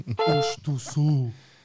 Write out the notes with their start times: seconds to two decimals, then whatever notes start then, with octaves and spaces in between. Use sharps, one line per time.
0.18 A4 F5